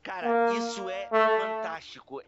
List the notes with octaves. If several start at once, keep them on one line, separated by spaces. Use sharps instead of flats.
A#3
A3